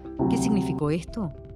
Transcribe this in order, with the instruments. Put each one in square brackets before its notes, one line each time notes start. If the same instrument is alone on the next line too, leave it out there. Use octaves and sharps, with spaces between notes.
[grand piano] D2 C3 F#3